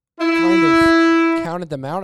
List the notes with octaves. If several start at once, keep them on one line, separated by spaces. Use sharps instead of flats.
E4